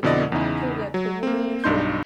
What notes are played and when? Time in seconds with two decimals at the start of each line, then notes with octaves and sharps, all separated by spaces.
0.03 F2 B2 D3 E4 D5 D#5
0.32 E2 C#3 D#4 E4
0.94 F#3
1.23 A#3 C4
1.64 B1 G2 D4 D#4 C6 G6